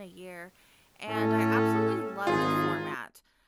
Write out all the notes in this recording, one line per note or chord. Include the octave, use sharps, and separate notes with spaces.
A2 C#4 A4
G#1 D#4 F4 G#4